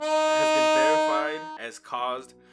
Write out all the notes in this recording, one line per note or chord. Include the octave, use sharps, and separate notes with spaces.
D#4